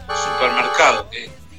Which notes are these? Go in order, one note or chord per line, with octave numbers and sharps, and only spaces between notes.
G#4 A4 D5 G5 C#6 F#6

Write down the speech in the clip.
supermercado. que